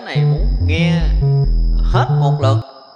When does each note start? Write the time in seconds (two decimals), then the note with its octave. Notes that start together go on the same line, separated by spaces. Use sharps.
0.15 D3
0.38 F#1
0.60 F2
0.77 E3
1.00 G1
1.21 C#3
1.44 E1
1.93 B2
2.09 D3
2.42 A2